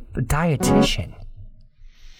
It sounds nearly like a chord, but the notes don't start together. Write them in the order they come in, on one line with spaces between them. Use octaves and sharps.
F#3 B3 C#3 G#3 C#4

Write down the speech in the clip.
a dietitian?